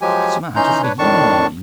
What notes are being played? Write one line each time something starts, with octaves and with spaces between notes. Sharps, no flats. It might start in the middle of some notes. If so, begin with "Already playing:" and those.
F3 F#3 G#3 G4 G#5
E3 C#4 D#4 A#5 C6 G6
D4 B4 C#5
F2 A2 D#3 D4 A5 C#6